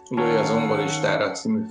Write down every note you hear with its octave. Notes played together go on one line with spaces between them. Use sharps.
D#3 C#4 A#4 C#5 F5 F#5 A5 E6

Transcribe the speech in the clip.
Lőj az ongoristára című